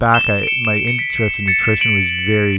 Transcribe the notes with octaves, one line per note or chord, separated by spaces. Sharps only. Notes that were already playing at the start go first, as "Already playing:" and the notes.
E7 G7
D7
C#7 E7
E7
D7
C#7
B6 D7
A6 C#7
C#7 E7
D7 F#7